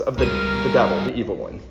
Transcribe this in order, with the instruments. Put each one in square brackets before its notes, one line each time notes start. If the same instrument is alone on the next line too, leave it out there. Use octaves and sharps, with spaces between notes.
[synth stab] C#2 D#7 [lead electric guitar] G3 B3 [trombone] A#4 [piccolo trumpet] F6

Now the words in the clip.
of the, the devil, the evil one.